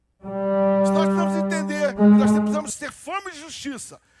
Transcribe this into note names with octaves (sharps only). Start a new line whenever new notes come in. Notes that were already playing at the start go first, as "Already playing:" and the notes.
G3
G#3